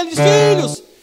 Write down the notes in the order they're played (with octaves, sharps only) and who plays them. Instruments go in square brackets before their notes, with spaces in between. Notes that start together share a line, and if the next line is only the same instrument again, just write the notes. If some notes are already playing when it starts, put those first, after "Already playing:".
[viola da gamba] D3